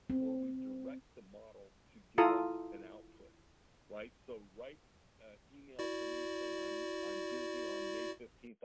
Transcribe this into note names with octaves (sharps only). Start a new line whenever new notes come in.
C4
E4 F4 A4 A#5 D#6
E4 F#4 D5